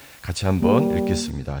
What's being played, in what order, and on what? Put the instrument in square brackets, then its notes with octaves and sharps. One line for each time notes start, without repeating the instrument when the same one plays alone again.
[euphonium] G3 [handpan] A#3